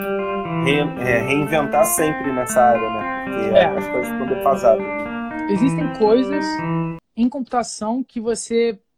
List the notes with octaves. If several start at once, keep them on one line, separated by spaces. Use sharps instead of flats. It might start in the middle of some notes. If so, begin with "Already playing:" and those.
Already playing: G3
F4
E3
C4
G3
A4
A3
F4
C4
A4
A3
F4
C4
G3
G3
D4
A#3
G3
G3
D4
A#3
D#4
E3
C4
G3
D#4
E3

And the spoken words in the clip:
re, é, reinventar sempre nessa área, né? Porque é. as coisas ficam defasadas, né? Existem coisas em computação que você